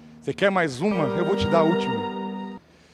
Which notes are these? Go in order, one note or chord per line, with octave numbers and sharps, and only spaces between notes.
G3 B3 A#4 A#5